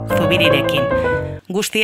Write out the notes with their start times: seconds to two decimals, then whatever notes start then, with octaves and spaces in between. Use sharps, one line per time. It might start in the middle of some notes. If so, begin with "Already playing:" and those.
Already playing: A1
0.10 G2 C5
0.24 C#5
0.30 A1
0.37 D5
0.44 C5
0.50 E3 C#5
0.64 C5
0.71 A1
0.77 C#5
0.91 E2 C5
1.04 B4
1.11 F#1